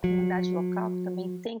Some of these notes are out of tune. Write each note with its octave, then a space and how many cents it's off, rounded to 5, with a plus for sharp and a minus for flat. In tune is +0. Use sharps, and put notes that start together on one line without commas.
F#3 -40